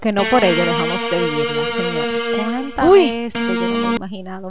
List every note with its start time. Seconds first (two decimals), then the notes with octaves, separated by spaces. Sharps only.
0.19 A3
0.43 A#3
3.35 A#3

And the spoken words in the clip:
que no por ello dejamos de vivirlas, señores. ¿Cuántas Uy. veces yo no me he imaginado